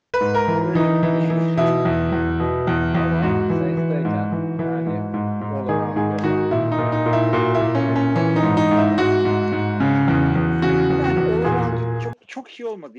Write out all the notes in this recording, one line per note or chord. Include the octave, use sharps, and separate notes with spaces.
B4
G#2
A#4
E3
E3 D#4
E3
E3
B2 E4
E2
E2
B2
E2
E2
G#2 F#4
E3
E3
G#2
E3
E3
G#2
G#2
G#2
D#3 G#4
G#2 G#4
D#3 F#4
A#2 E4
D#4
A#2
D#4
A#2
E4
A#2 F#4
E4
A#2
C#4
A#2
C#4
E3 C#4
D#4
G#2
D#4
G#2
E4
G#2 F#4
G#2
G#2
C#3
E2
E2
C#3 F#4
E2
F#4
E2
A#2 G#4
A#2